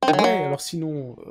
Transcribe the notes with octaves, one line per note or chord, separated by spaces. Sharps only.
C4
D#3
F#3
G#3
F#3